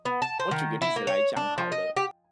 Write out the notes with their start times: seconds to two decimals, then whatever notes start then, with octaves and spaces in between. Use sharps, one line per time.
0.05 B3
0.22 A5
0.40 C5
0.51 D#3
0.82 E4
0.96 A#3
1.07 C#5
1.37 D4
1.58 F3
1.72 D#5
1.96 G4